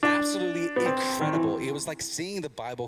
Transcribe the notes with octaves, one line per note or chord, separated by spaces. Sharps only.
D4
B3
C4
D#3
E3